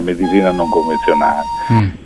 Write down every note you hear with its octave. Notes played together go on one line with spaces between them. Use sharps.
G#5
A#5
A#5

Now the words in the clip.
medicina non convenzionale. Mm.